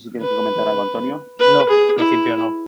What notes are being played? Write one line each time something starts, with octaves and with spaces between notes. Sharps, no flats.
B4
B4
G#4
E4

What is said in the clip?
si tienes que comentar algo, Antonio. No, en principio no.